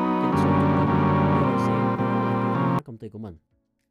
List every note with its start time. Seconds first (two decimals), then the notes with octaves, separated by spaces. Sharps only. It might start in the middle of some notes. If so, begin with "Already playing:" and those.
Already playing: F#3 B3 D#4
0.32 F#2 D3 G3 A#3 C#4
0.87 F#2 D3 G3 A#3 C#4
1.44 A#2 G3 C4
1.98 A#2 G3 C4
2.54 C3 F3 A#3 C#4